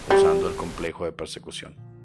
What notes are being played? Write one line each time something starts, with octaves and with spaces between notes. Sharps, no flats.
G3